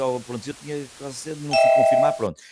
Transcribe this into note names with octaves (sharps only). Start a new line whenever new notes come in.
D#5 E5 G5